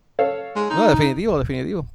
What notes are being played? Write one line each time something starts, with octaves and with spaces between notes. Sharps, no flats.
A4 C#5 F5
G#3
D#4